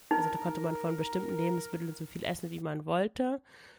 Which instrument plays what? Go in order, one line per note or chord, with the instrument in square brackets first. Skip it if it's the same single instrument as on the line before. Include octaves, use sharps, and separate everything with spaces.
[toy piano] D#4 [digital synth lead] A#4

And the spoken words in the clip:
Also da konnte man von bestimmten Lebensmitteln so viel essen, wie man wollte.